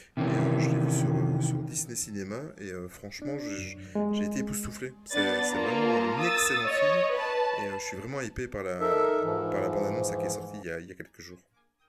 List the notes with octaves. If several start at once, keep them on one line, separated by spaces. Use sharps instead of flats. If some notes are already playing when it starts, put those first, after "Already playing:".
C3 D#3 E3 C#4
D4
F#2
G#3
B3 D4 B4 A6
A#3 F4 A#4 A5 A#5
D#6 E6 A6
C#5 D#5
B4 A5
D#4 A4 A#4 E5
G#2 E3 F3